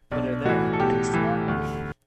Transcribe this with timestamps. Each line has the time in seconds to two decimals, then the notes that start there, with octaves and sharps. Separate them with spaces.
0.12 B1 D4
0.45 A2 E3 F#4
0.73 A4
0.80 B1 G4
1.14 A2 E3
1.48 D2